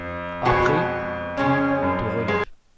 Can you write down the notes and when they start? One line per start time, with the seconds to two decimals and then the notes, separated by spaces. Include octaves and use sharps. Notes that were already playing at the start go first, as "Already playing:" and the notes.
Already playing: F2
0.45 F2 B2 G#3 B3 F#4
1.37 C#3 G#3 C#4
1.82 F#2
2.28 G#3